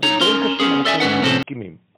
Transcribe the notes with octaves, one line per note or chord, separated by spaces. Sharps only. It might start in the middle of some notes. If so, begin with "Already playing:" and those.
D#4 C#5 A#5
C#4 A#4 C6
B3 C#4 G#4
A4 D5 E5 G5 G#5
G#2 C#4 B4 F#5
A2 C3 F3 C4 C#4 A4